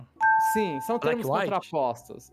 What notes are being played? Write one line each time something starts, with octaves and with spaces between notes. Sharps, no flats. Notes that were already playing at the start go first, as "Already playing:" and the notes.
A5 G6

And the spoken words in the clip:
Sim, são termos contrapostos.